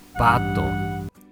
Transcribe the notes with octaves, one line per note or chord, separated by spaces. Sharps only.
A1 G2 F#5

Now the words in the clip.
バーッと